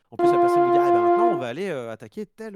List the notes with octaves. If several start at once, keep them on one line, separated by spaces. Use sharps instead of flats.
F4